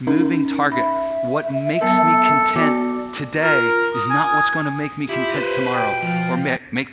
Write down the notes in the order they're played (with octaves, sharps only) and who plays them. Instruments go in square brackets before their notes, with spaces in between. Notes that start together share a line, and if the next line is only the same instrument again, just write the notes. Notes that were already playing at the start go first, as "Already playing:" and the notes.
[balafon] C#4 D#4 A#4
[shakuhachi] E5 [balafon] B5
[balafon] F#3 B3 A#4 [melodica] A4
[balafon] B3 F#4 D6 [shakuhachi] D5
[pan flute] F4 [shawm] A#4
[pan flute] D#6
[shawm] G#5
[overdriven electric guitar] E4 [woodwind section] F4 G4
[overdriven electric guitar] B4 C5
[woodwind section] B2 G5
[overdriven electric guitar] F3